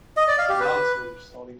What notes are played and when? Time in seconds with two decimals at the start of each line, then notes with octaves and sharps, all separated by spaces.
0.17 D#5
0.28 D5
0.39 F5
0.49 G4
0.60 B4